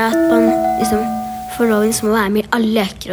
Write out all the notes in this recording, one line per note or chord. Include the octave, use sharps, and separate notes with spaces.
E4 E5
E5
A3 F#5
F#5
A3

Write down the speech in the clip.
At man liksom får lov til å være med i alle leker.